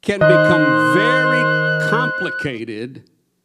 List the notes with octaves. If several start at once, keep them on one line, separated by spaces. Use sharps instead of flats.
D#3 C5 D#5 C6 F#6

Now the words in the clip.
can become very complicated